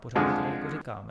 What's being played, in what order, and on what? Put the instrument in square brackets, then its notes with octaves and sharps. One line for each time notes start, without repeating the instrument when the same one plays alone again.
[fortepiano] F2 D3 F3 G#3